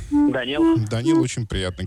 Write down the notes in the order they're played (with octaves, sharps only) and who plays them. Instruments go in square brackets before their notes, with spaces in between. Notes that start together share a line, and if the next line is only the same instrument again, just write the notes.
[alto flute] D4
E4
E4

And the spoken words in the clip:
Данил. Данил, очень приятно.